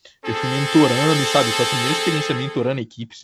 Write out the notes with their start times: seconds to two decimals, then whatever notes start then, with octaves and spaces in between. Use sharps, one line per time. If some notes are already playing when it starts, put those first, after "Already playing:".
0.24 C4 G#4 A4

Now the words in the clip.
Eu fui mentorando, sabe, foi a primeira experiência mentorando equipes.